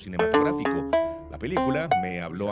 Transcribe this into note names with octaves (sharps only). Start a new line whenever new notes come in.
A3
D3
C#3
E4
C4
F#5